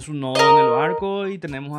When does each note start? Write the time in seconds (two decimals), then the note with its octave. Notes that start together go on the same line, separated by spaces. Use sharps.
0.35 A#4 D#5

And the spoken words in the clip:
su nodo en el barco y tenemos